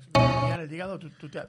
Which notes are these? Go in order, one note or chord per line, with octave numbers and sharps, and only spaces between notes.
C#4